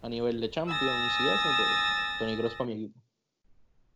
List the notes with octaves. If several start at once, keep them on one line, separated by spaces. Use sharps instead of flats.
G#5 D#6 E6 A6 A#6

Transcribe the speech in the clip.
a nivel de Champions y eso, pues Tony Cross para mi equipo.